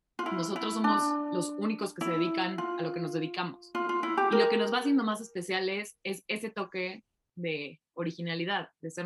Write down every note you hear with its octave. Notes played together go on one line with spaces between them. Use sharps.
F4
E4
E4
D4
E4
F4
F4
F4
E4
G4
A#4